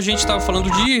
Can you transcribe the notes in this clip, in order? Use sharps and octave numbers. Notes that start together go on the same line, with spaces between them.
D2 G#4 B4 F5
G1 D#4
B1
G1
F#1 A5 B5 E6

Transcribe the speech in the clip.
gente estava falando de